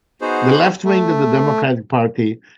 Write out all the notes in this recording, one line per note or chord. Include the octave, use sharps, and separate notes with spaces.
B3 D#4 F#4 G#4 C5
A3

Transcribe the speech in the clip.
The left wing of the Democratic Party